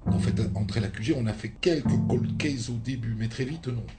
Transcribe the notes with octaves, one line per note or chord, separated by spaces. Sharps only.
E2 G#2 F3 G3
G#2 D3 F3 A3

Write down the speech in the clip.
En fait, entre l'accusé, on a fait quelques cold au début, mais très vite non.